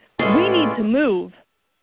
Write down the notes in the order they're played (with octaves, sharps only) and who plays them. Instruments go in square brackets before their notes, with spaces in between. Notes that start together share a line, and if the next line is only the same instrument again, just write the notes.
[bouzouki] A2 G#3 A4 [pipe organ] C#4 F4 D5 [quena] B4 [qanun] C6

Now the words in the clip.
We need to move!